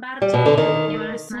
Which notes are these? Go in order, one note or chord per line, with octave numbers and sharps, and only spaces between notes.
G3
B2
D3
D#3